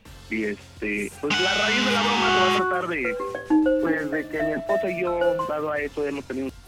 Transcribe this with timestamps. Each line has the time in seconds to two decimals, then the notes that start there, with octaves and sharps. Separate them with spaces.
1.31 G#3 F#5
2.18 F#4
3.05 B4
3.20 G4
3.35 D5
3.50 D#4
3.66 C5
3.86 D4
4.12 D#5
4.39 E5
4.69 E5
5.07 E6
5.21 C5
5.39 C6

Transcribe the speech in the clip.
Y este, pues la raíz de la broma se va a tratar de, pues, de que mi esposa y yo, dado a esto, hemos tenido